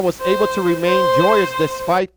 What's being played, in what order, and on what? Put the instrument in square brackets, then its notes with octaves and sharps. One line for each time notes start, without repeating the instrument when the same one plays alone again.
[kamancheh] C5
C5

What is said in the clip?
was able to remain joyous despite